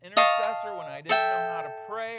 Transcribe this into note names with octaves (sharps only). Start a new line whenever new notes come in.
D#5 F5 A5 C#6
A4 E5 G5